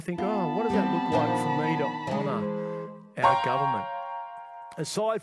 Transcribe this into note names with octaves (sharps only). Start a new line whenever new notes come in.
B3 F4 A5 B5
G3 C4
A#2 D#3 F3 D4 C5
E3 G3 G#3
C5
C#5 F5 G5 A#5 C6 C#6